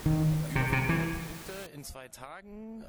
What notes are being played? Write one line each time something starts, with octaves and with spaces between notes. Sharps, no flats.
D#3
C3
C3
E3